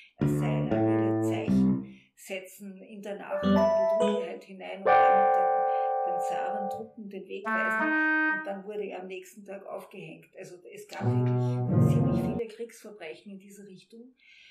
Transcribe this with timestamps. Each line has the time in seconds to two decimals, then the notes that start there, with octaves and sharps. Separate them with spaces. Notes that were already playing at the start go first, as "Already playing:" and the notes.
0.21 D2
0.71 A2
1.48 C2
3.31 D5
3.43 F2 G3 B3
3.56 E5 A5 B5
4.00 G#3 G#4 B4
4.85 A4 C5 D5 F#5 G5
7.45 A3
7.80 D#4
11.01 B2
11.67 F#1 A#2 D#3 F3
12.05 E2